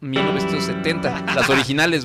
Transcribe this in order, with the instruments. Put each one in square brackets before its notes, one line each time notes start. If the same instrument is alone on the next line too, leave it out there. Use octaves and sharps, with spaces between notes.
[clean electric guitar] F#2 E3 E4 [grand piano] G3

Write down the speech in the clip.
1970, las originales,